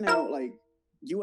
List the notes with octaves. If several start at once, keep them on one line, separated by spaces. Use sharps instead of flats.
E4 A#4 E7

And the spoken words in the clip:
now, like you